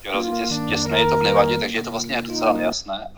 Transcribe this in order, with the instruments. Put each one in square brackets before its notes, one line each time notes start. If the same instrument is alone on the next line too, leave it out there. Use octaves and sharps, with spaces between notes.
[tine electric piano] A#3 [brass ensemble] F4
[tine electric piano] A#3
[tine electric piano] D#3 [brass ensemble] D4
[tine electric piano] F2
[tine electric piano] D#3 [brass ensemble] A#4
[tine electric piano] D#3
G3
A#3
A#3
C3
F4
A#3
[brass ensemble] D#4 [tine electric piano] F4
[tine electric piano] A#3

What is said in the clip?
Hrozně těsné je to v Nevadě, takže je to vlastně docela nejasné.